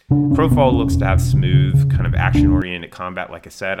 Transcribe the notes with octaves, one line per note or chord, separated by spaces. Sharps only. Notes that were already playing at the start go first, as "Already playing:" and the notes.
C#3 D4
E1 C#4
C#3 B3
E1 C#4
E1
E1
C#3
C#3
C#3
E1
E1
D2 D4